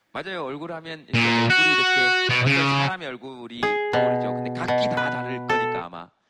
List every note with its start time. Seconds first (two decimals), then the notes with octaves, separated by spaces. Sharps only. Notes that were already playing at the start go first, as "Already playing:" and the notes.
1.14 A#2
1.50 F#4
2.30 B2
2.46 C#3
3.63 G#4
3.93 B2
4.68 B2
4.97 B4
5.49 A4